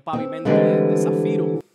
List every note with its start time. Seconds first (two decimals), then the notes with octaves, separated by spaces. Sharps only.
0.13 C4
0.45 D3 E3 G3 G#3 C4